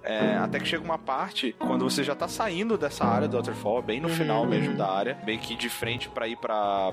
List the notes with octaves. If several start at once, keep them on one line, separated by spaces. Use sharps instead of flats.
C3 D#3 F#3 A3
F#3 B3 D#4
A2 F3 G#3 B3 D4
C#3 F#3 B3
A#2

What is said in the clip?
É, até que chega uma parte, quando você já tá saindo dessa área do Waterfall, bem no uhum, final mesmo uhum. da área, bem que de frente pra ir pra...